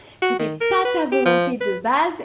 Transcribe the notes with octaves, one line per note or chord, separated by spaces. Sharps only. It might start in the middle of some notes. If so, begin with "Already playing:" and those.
F#4
D#3
A#4
B4
G4
F3
B4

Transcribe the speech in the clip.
C'était pas ta volonté de base.